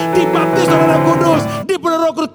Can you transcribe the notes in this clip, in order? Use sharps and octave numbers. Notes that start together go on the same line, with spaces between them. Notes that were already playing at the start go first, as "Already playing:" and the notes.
Already playing: E3 A4
F#3
E3
C3 B4
D3
E3
C3
D3 C5
C3
C5
A2 D5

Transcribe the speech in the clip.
Dibaptis oleh roh kudus. Dipenuhi roh kudus.